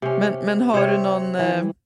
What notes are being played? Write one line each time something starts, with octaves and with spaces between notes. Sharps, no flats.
C3 C#4
C3 C4 C#5
E3